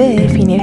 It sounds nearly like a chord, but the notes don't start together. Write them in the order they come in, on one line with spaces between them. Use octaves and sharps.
F3 C#3 F2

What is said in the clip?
de definir